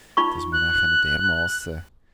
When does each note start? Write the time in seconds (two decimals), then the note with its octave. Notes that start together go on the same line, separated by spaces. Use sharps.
0.17 D#4 F4 C#6
0.53 F#6